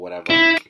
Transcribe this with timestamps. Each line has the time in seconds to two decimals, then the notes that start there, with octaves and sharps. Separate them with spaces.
0.30 E4